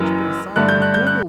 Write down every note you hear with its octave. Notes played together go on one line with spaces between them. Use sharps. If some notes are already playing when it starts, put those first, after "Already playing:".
Already playing: F#1 F#2 E3
G2 D3 A3 F#6
G6
F#6
G6
F#6